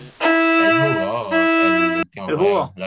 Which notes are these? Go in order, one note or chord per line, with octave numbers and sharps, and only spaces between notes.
E4
E4